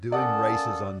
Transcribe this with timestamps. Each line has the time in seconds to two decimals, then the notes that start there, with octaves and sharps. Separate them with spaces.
0.12 A#3 C#4 A4 D5 F#5 A5 D#6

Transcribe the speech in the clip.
doing races on